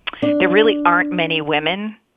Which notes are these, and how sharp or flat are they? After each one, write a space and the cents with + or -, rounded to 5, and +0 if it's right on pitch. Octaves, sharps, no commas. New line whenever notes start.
D4 +0